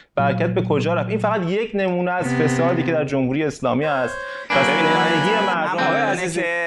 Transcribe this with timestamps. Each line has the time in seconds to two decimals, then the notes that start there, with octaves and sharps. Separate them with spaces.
0.19 A#2 F#3
2.21 C3 B3
3.82 C5 C#5
4.50 F#3 A#3 D4 B4 G#5 B5
5.78 D3 C4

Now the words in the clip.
برکت به کجا رفت؟ این فقط یک نمونه از فسادی که در جمهوری اسلامی است و زندگی مردم آقای عزیز